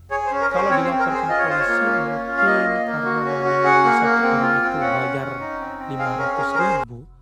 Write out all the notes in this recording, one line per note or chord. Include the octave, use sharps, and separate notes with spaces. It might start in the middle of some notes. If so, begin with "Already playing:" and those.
G#4 C#5
C5
C#4
A#4
C#4 C5
C4 C#5
C5
C4
A#4
G#4
C5
F4 D#5
C#5
F4 C5
C#5
A#3
C#4
C#4
F4
F5
A#3 D#5
A#3
A#3
F#4
C#4
F#4
G#4 F#5
A#3
A#3
C4
F4
C4
C#4 F#5
C#4
C#4
D#4
C4
C4
G#4 F5
C#4 A#4
G#4 A#4
A#4
G#4 C5